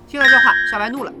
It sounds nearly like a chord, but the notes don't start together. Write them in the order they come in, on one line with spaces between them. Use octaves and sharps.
G#6 A#6 G6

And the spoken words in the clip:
听到这话，小白怒了。